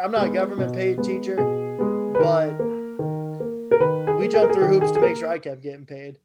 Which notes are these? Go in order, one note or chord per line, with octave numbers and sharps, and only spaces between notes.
G#3 B3
B2
G#3 B3
B2 G#4
G#3 B3
B4
D#3 A#4
A#3
D#3
A#3
A#4
D#3 B4
G#4
A#3
G#4
A#4
G#4
D#3 G4
G#4
G#4
A#3 A#4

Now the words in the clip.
I'm not a government paid teacher, but we jumped through hoops to make sure I kept getting paid.